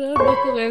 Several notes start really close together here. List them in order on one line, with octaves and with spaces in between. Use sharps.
C#6 C5 C#5 B5